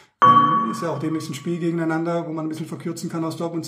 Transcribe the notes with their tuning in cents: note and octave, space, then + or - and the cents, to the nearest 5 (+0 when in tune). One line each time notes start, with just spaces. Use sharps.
C#6 +30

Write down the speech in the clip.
Ähm, mhm. ist ja auch demnächst ein Spiel gegeneinander, wo man ein bisschen verkürzen kann aus Dortmunds